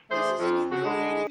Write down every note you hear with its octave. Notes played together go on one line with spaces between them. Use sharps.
E3 A3 D4 G#4 C5
F2
C#3 F#4
D3 G3 G#3